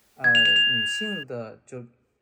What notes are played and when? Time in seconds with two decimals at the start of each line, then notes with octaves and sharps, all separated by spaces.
0.24 G#6
0.35 F7
0.46 F7
0.56 F7